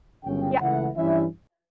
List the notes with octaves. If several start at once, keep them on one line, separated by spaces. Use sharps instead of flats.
G1 F#2 C#3 G5
C#2 C#3 E3 A3 E4 F#5
G2 E3 G3 C#4 E4 E5